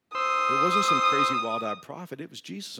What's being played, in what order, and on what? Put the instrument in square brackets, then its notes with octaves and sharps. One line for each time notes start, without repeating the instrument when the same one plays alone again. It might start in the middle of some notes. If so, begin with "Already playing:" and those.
[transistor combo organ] C5 C6 E6 [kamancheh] D#6